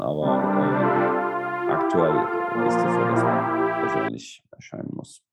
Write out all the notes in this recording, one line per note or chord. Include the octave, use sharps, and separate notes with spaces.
C3 G3 D4
F4 A4
F4
F4
E4 G4
F4 A4
F4
A#2 F3 A#3
E4 G4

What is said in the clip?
Aber äh, aktuell äh, ist es so, dass man persönlich erscheinen muss.